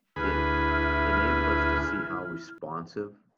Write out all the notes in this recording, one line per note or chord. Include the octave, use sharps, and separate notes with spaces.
D2 E4 G#4 B4 F6